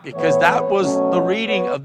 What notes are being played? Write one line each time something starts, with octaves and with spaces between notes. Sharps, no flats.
A2 E3 B3 C#5
C#5
B2 F#3 A3 C#4
B3 C#5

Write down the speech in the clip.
Because that was the reading of